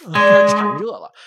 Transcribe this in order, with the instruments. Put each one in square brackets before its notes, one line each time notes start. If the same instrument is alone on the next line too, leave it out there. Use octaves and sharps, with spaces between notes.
[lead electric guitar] G#3 [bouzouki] D4